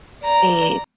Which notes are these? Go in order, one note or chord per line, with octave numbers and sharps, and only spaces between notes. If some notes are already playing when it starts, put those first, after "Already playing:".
D5 A#5